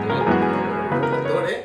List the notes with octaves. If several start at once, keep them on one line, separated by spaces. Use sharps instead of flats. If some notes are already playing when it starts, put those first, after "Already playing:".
Already playing: F#2 E3 G#3 B3 G#4
A#4
G#4
F#2 E3 G#3 B3 F#4
G#4
C#3 E3 B3 B4
A#4
B4
C#5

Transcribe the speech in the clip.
තිබේ ඔව්. මරි කරන්න තෝනේ